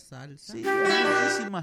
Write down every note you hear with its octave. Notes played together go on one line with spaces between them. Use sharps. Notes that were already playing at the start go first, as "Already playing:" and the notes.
G4
E4 F#4
A#2 D4